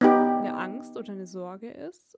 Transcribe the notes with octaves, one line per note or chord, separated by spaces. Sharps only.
B3 D#4 G4